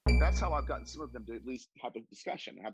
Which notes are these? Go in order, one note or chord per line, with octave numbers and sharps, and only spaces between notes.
B1 D7